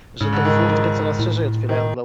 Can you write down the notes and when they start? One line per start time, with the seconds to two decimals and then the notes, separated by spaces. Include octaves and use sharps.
0.21 G#2 C#3
0.33 D3
0.45 D#3
0.58 F3
0.69 D#3
1.19 A2
1.69 D#3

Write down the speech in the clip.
że tą furtkę coraz szerzej otwierają dla